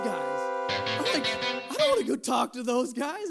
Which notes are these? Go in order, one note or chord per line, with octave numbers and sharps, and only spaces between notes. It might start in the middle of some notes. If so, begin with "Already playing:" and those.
Already playing: C4 G4 B4 F5
G2
A2
G3
A3
B3
D4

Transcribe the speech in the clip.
guys? I'm like, I don't want to go talk to those guys.